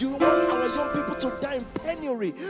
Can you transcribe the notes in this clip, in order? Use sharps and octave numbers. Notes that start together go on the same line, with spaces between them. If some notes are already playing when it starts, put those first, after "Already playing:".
E4 F4 C5 D5